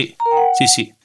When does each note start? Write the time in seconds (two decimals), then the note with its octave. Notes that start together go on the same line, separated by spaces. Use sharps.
0.20 A#5
0.26 A#4
0.31 G5
0.37 F#5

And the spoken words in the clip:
Sí, sí, sí.